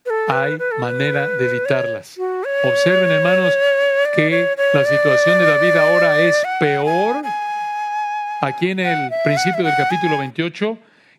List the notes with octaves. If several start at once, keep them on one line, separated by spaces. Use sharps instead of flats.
B4
A4
B4
B4
A4
B4
C#5
F#4
C#5
D5
C#5
C#5
D5
F#5
G#5
G#5
F#5
E5
F#5
E5
F#5
G#5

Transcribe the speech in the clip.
hay manera de evitarlas. Observen, hermanos, que la situación de David ahora es peor aquí en el principio del capítulo 28